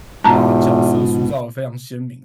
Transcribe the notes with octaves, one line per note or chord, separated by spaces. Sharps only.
E2 G#2 B2 F4 A5 A#5